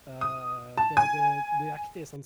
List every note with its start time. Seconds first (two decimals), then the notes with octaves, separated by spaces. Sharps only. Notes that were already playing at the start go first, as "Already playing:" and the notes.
0.21 D#6
0.78 A5
0.97 G#5